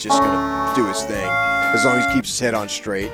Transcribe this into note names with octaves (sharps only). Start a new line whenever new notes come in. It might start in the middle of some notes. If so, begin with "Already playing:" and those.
A3 C#4 A#5
F5